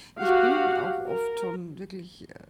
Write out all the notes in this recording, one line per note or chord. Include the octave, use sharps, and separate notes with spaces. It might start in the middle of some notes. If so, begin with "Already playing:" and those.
F#4 G4 F5 F#5
A#4